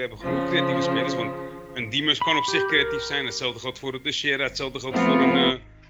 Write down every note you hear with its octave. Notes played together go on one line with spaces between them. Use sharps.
C#3 F3
B5
G4
A#4
F3 A3 B3 C4 F4